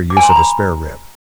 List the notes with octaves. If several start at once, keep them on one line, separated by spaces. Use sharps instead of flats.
D6
G#5
C6
A#5
B5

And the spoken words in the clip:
use of a spare rib.